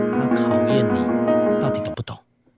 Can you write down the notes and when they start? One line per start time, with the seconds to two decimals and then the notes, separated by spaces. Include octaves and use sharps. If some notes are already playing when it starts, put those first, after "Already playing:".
Already playing: A#2 G#3 D#4
0.13 B3
0.31 A#2
0.51 D#4
0.69 G#3
0.90 B3
1.09 A#2
1.28 D#4
1.46 G#3
1.66 D#4